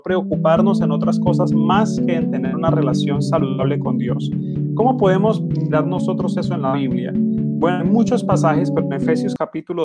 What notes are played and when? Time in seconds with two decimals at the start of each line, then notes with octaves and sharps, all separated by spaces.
0.10 G3
0.33 E3
0.57 A3
0.81 E3
1.04 A3
1.27 D3
1.52 A3
1.74 F#3
1.98 B3
2.21 F#3
2.45 F#3
2.68 D3
2.92 G3
3.15 C#3
3.38 F#3
3.62 C#3
3.85 A3
4.09 D3
4.32 F#3
4.56 D3
4.80 B3
5.03 E3
5.27 F#3
5.51 D3
5.73 C#4
5.98 A3
6.21 G3
6.44 C#3
6.68 C#4
6.91 F#3
7.15 A3
7.38 D3
7.61 C#4
7.85 G3
8.08 F#3
8.32 D3
8.55 C#4
8.78 F#3
9.02 B3